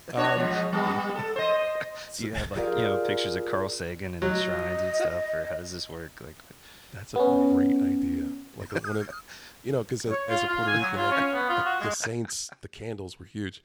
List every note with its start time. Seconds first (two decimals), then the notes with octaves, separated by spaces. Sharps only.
0.17 D4 F#4 C#5
0.36 B2 F3 G#3
0.73 G3 B3
1.15 A4
1.36 C5 D#5
2.55 F4 G4 G#4 A#4 D5 F5
4.22 F#3 D#5
7.16 B3 C#4
10.11 C#5
10.28 F4
10.48 F4
10.67 G#5
10.81 F#3
10.96 F4
11.11 C#4
11.34 B3
11.49 F4
11.65 F#4
11.81 G#3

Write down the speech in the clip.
Um, do you? Do you have like you know pictures of Carl Sagan and shrines and stuff, or how does this work? Like, That's a great idea. Like one of, you know, because as a Puerto Rican, like the, the Saints, the candles were huge.